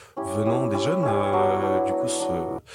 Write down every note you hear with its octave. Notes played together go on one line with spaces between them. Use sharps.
C#4 E4 G4
C#4 E4 G4
C#4 E4 G4
C#4 E4 G4
F#3 B3 D4 F#4
F#3 B3 D4 F#4
F#3 B3 D4 F#4
F#3 B3 D4 F#4